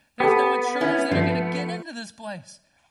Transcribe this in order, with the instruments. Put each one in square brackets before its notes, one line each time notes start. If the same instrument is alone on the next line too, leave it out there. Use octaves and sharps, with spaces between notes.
[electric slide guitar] B3 [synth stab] G4 A4
[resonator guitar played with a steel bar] C#4 E4
[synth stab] G2 [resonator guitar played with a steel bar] F3 A3